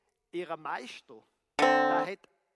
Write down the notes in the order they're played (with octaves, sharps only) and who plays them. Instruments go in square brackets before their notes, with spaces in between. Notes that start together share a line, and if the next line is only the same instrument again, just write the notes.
[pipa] D3 C4